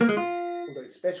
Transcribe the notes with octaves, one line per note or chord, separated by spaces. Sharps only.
A#3
G#3
F4